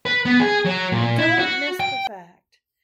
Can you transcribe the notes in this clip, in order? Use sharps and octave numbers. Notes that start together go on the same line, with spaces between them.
B4
B3
G#4
F#3
A#2
E4
F#4
G5